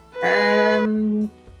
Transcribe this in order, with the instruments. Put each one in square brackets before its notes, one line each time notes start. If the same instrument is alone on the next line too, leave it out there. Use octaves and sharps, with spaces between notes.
[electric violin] B4